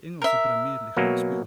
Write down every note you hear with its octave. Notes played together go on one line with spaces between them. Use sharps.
A#4 E5
B2 F#3 A#3